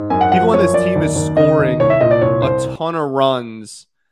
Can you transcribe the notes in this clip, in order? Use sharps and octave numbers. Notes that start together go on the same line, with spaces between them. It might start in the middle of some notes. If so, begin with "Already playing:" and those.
Already playing: G#2
F#2 G#5
F#5
F3 F#5
F#2 C#5
F#2 D5
D#2
D#2
C#3 D#5
D#2
C2 C#5
E5
A#2 D#5
D5
C2 C#5
C2 C5